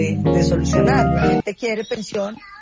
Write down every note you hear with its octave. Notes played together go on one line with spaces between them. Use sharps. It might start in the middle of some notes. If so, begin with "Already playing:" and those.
Already playing: G#2 D#3 G3
D#2 C#3 F3 A#3 C#4
D2 C3 E3 G3 D#5
F5
D#3 G3 A#3 F#5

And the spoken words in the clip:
de, solucionar. La gente quiere pensión,